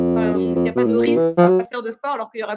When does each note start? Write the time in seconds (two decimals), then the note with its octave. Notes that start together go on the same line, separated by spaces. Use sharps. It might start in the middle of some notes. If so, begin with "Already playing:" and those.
Already playing: F2
0.34 F#2
0.45 F2
0.55 F2
0.76 B2
0.86 A2
0.96 A#2
1.07 A#2
1.17 E3
1.37 F3
1.48 F#3